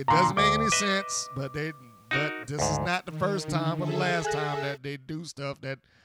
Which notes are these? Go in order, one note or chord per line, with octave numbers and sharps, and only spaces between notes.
A#2 D3 A#5 C6
D2 D6
B4 D#5 E5
D#4 F#4 A#4
D2 G#2
D#3
D3
D3 G#4 A4 E5
G#5 F#6 A#6